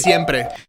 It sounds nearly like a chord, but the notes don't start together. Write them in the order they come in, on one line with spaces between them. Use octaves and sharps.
F#5 F5 D5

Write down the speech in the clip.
Siempre.